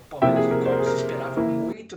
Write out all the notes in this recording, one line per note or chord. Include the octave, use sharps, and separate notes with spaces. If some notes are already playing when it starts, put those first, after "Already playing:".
C3 F3 A#3 E4 E5 G5
G#4
A#4
C5
A#4
G#4
A#4
E3 A#3 E4